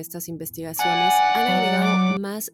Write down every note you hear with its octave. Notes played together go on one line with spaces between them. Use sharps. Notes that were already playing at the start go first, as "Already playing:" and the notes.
D5 F#5 G#5
F#3
D6